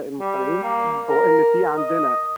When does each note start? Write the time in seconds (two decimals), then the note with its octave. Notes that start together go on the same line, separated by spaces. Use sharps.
0.20 G3
0.63 A#3
1.10 A#4
1.77 D#5